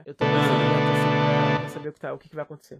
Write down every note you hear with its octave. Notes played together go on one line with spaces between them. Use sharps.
B2 D3 A3